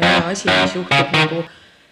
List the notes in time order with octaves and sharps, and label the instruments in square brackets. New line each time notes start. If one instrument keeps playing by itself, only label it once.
[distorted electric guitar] F2
F#2
C#3
D#3